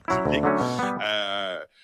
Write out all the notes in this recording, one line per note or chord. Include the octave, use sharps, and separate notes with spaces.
F#3 C#4 E4
D2
D3 F#3 A3 C#4
B2
G3 B3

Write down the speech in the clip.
publiques euh,